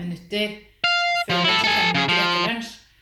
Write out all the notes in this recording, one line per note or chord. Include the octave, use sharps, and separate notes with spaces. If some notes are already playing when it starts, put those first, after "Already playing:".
F5
F3
E4 A4
A4 G#5
C#3 G#4
F3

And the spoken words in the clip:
minutter før lunsj og fem minutter etter lunsj,